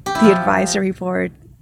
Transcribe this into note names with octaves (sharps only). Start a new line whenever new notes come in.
G4
E4
F3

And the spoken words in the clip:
the advisory board